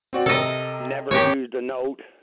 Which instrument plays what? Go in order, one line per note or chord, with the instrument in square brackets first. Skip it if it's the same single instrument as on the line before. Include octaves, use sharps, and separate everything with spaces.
[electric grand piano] C4 F#4 D5
[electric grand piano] C3 A#4 [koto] A4 D#5
[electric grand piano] E2 [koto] G4 C#5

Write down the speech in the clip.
never used a note